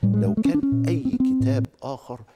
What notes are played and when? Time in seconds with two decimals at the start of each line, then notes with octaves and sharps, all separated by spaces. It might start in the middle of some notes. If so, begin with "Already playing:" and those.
0.03 A2 G3
0.14 G#3
0.26 G#3
0.37 A3
0.45 C#4
0.54 D4
0.63 C#4
0.72 A#2
1.05 C4
1.13 B3
1.20 C4
1.40 A2